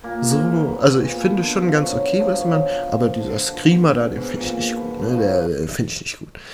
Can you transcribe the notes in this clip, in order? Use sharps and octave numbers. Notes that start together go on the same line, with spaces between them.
A#2 A#3
G#2 G#3
B2
G#2
A#2
B2
D3
F3
F#2 F#3
F#2 F#3
F3
F#2 F#3
F3
D3
D3
B2
D3
B2
G#2
G#2
A#2
G#2
B2
D3
F3
D#3